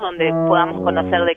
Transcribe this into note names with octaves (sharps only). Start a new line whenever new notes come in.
E3
F#2